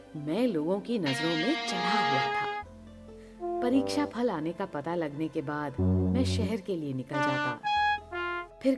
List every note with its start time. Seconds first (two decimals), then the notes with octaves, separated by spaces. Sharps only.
1.07 A#3
1.72 G#4
3.41 F4
3.71 G2
5.78 F#2
7.14 D4
7.64 G#5
8.12 F4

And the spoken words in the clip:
मैं लोगों की नज़रों में चढ़ा हुआ था। परीक्षा फल आने का पता लगने के बाद मैं शहर के लिए निकल जाता। फिर